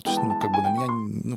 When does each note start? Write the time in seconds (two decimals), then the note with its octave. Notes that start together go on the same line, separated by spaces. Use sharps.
0.05 E3 G#3 B3 G5
0.17 A5
0.30 A5
0.41 A5
0.54 G#5
0.64 G5
0.77 C#6
0.88 C6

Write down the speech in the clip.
То есть, ну, как бы на меня, ну,